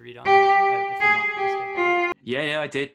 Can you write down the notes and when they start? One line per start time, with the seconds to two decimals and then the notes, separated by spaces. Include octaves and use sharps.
0.25 G4
1.00 G#4
1.37 G4
1.75 F4